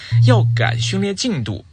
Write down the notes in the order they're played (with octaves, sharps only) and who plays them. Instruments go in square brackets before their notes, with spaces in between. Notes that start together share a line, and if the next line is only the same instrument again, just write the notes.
[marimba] A#2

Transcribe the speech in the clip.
要赶训练进度。